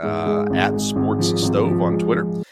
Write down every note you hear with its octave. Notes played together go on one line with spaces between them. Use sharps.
G#2
G#3
G#1
G#3
G#1
F3
G#1
F3
G#3
F3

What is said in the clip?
uh, at Sports Stove on Twitter